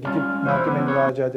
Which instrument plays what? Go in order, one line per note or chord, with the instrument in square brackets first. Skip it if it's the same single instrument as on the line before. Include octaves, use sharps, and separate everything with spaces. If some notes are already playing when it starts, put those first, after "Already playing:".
[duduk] G3 [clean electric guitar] C#4 F4
[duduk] G#3
[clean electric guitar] E3 D4 E4 [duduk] C5
[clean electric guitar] E3 D4 [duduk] B3
[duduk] C4 [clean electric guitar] B4 C#5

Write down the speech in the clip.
gidip mahkemeye müracaat